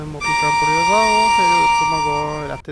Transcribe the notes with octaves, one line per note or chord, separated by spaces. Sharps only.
A#5 D6